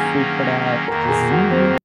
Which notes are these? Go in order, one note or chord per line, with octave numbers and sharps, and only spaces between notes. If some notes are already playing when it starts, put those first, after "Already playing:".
Already playing: D#3 F#3 A#3 C#4 G#4 F#5 G#5 A#5
F2 D#3 A#3 A#4 A#5
G#4 G#5
F#4 F#5
C4 C5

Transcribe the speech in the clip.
fui para Zigo,